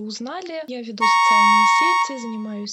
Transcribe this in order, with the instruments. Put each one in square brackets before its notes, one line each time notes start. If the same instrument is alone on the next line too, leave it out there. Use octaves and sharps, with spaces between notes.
[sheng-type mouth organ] A#5 C#6